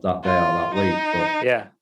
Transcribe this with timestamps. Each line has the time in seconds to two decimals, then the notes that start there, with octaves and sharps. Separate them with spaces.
0.24 F4
0.74 D#4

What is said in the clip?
that day or that week, but yeah,